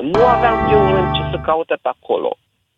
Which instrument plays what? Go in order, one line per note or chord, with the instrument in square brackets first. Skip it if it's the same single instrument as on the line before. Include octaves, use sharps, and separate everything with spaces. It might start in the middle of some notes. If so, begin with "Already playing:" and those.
[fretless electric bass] C2 [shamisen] E3 [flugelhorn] A3 [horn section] G4
[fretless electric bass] D2 G2 B2